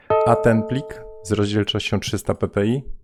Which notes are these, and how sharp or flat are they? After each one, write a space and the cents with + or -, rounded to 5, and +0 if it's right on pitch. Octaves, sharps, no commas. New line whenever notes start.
A4 -5 D#5 +20